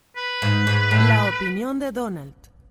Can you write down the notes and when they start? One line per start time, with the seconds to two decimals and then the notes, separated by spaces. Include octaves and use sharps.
0.17 B4
0.42 G#2
0.67 G#2
0.91 A2